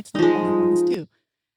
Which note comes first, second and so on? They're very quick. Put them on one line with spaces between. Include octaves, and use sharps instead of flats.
D#4 F3 G#3